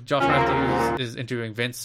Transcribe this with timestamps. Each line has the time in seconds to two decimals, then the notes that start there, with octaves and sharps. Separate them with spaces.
0.20 D#2 C#3 F3 C#4
0.29 C4
0.37 A#3
0.46 C3
0.55 A#2
0.67 G#2
0.78 A#2